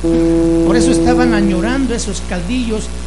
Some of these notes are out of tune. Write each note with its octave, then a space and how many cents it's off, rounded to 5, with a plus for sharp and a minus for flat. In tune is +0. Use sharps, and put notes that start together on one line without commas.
E3 +15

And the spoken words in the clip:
Por eso estaban añorando esos caldillos,